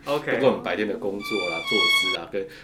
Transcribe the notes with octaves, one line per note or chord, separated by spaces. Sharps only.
D6
C#6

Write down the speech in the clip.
OK，跟我们白天的工作啦、坐姿啊，跟